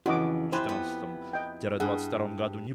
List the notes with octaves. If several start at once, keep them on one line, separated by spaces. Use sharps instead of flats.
F2 C#3 E3 F#4 D#5 D6
E4 G4 C5 G#5 A5 B5 F#6
B3
D#5 G5
G2 G#4 F#5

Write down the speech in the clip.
там в 14-22 году не